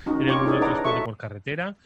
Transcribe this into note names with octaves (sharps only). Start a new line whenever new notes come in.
C#4 D#4 F#4
F4 G4 C#5 C#6 D6
D#4 E4 G#4 C#5 D5
D4 B4 D#5 F#5 A#5 D6
F#4 A4 E5 C#6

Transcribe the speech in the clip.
en el mundo del transporte por carretera?